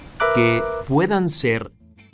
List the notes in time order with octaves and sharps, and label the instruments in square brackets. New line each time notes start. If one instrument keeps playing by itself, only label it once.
[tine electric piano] A#4 B4 E5 A#5 D6 F#6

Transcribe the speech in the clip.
que puedan ser